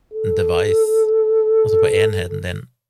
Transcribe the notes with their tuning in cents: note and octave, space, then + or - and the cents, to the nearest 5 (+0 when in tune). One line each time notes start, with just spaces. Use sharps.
A4 -5